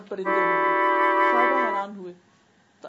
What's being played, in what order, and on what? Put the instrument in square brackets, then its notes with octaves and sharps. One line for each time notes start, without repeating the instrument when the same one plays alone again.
[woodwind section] D4 E4 F#4 G4 A4 B5